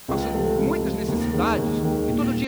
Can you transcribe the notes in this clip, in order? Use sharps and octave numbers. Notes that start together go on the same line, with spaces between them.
C#2
C3 F3 A3
C#2
C3 F3 A3
D#2
D#3 G#3
D#2
D#3 G#3
A#2